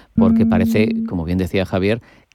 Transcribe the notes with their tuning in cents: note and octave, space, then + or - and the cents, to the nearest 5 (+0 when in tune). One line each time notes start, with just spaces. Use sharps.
A3 +45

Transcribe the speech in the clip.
porque parece, como bien decía Javier,